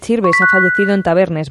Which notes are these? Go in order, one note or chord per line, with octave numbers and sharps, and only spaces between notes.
C#6
B6
F#6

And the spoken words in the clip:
Chirves ha fallecido en Tabernes,